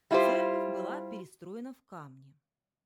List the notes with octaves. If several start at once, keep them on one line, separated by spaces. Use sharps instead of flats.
G3 E4 F4 G4 C5